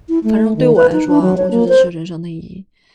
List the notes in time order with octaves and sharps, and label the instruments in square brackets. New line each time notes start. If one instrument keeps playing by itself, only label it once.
[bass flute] E4
A3
D#3
B4
D#4
D4
F#3
C#5
A#3
C5